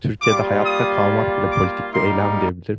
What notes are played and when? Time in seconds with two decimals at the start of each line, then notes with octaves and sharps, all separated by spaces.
0.22 G3 A#3 F4 D6
0.64 D#6
1.50 D6
1.92 G3 A#3 D#4 C6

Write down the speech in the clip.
Türkiye'de hayatta kalmak bile politik bir eylem diyebilir